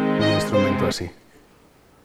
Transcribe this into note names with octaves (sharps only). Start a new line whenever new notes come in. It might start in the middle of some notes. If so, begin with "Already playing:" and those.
Already playing: D#3 G#3 C4
D#5
C3 G#3 C4 C5